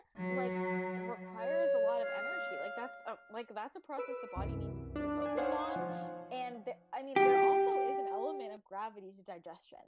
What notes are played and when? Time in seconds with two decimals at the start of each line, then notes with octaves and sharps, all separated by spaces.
0.16 F#3
1.39 C#5
2.03 F5
3.98 B4 E6 D7
4.36 C2 F#2 E3
4.96 D4
5.22 D4 G#5
5.37 D#4 C5 C#5 F5 F#5 G#5
5.76 F3
7.16 G4